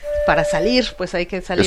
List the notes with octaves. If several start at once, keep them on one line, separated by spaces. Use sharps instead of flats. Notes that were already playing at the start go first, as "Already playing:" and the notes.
D5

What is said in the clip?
para salir, pues hay que salir.